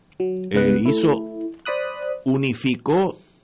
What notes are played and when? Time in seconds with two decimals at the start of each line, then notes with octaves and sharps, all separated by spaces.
0.20 F#3
0.54 C#2 G#3 B3 F#5
0.85 A3 E4
1.65 C5 D5 B5 D#6 F#6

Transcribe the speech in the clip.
eh, hizo, unificó